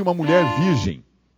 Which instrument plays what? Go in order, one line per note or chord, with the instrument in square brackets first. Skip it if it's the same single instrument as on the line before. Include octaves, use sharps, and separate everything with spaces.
[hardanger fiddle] D4 F4